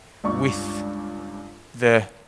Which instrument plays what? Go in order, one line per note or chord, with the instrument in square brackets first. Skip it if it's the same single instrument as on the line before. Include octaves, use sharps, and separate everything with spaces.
[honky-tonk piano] C#2 G2 D5 C#6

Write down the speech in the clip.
with the